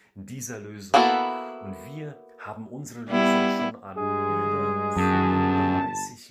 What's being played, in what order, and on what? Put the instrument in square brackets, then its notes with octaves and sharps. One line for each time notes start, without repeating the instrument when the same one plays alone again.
[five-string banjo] A#3 B3 E4 F#4 A4
[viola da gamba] G3 B3 E4
[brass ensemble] G2 G#3 [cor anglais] G#4
[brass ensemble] G1 A5 [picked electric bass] F#2